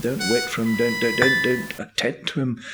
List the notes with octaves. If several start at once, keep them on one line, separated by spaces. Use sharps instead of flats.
F#5
B5
A6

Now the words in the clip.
Don't wait for him. Don't don't don't don't attend to him.